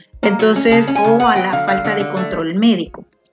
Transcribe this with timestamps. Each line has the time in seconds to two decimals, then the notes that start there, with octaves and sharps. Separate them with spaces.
0.23 A#3 A#5
0.39 F#3
0.56 C#4
0.71 C#3 A5
0.88 C#4
0.95 G#5
1.04 C#3
1.20 B3 F#5
1.36 F#3 G5
1.52 D3 F5
1.68 F#3 F5
1.84 D3
2.00 D3
2.17 A3